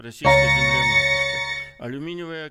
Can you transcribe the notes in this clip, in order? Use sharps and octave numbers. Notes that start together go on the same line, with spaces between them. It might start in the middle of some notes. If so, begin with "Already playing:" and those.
C#2 C#5 F5 A#5 A6 A#6 C#7